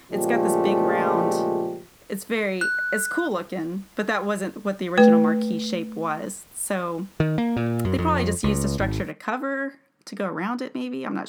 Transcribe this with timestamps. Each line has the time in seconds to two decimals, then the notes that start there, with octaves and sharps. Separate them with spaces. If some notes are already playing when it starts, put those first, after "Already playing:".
0.12 A#2 C#3 F3 G#3 A3 G4
2.61 F#6
4.98 A3 B4
7.20 D#3
7.38 A#3
7.57 A#2
7.85 F#2
7.98 F2
8.44 C#2
8.79 G#1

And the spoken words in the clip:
it's got this big round it's very it's cool looking but that wasn't what the original marquee shape was so they probably just used a structure to cover to go around it maybe i'm not